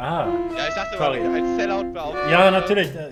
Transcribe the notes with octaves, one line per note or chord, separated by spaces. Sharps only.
E4 F4
E5
C4 F4
F#4 D5